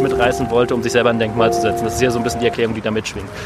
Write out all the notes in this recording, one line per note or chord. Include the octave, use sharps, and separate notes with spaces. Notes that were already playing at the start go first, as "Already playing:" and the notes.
Already playing: F3 C4 G4
F3 A#3 F4 A#4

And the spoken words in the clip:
mitreißen wollte, um sich selber ein Denkmal zu setzen. Das ist ja so ein bisschen die Erklärung, die da mitschwingt.